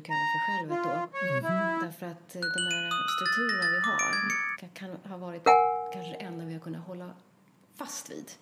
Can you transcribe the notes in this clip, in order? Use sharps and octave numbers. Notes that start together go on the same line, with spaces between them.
A#5
F4
C#5
E4
F#6
F#7
D#7
D#6
E6
A6
A#6
A6
D6
D7
G#6
C#7
A#4 F#5 G#5